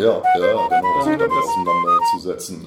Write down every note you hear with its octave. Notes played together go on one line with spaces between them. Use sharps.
F#5
C5
A#5
F#5
B5
D#4
A#4
C6
A#5
C6
D#6
A#5